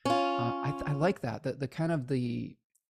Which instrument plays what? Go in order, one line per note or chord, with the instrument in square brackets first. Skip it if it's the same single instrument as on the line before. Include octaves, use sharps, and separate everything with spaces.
[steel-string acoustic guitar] C#4 F4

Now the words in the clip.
uh, I, I like that the, the kind of the